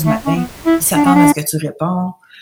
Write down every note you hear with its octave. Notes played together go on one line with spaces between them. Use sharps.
A3
C#4
B3
E4
D4
C#4
D4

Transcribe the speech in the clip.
du matin, ils s'attendent à ce que tu réponds.